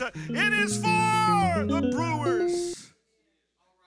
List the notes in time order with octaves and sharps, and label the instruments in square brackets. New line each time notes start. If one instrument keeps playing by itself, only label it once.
[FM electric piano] D#3
A#3
A#3
G#3
A#2
F3
A#2
F3
F3
F#2
G#3
C#4
B3
A#2
A#2
F4
F4
F4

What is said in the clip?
It is for the Brewers.